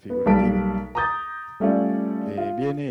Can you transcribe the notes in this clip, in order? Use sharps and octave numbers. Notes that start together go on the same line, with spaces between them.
B3
B1 G3 A#3 A5 B6 D7
A#5 D6 D#6 G6 A6
G3 A3 C#4 F4 D5
F4